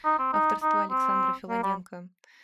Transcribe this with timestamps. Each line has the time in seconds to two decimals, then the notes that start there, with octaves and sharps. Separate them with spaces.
0.04 D#4
0.19 C4
0.33 D#4
0.62 D#4
0.91 C4
1.49 A#3
1.63 G3